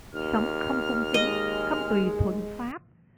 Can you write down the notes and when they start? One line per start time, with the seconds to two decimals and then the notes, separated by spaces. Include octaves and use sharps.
0.15 D#2 F6
1.14 G#3 D#5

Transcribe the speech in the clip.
sống không cung kính, không tùy thuận pháp,